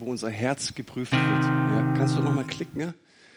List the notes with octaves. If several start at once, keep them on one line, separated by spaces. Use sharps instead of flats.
C3 D#3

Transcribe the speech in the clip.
wo unser Herz geprüft wird. Ja, kannst du noch mal klicken? Ja?